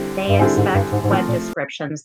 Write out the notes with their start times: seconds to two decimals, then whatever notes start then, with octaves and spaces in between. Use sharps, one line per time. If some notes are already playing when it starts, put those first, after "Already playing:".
Already playing: D3 G3 C4 E4
0.29 G2
0.39 G#2 D3 G3 C4 E4 G#4
0.58 G#2
0.75 G2
0.92 G#2
1.04 G#2
1.10 A2 F3 A3 C4
1.29 A#2